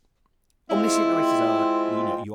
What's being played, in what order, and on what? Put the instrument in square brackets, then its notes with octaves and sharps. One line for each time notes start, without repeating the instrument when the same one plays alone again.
[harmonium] G#3 C4 F4 [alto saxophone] E4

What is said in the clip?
Omniscient narrators are, you know, you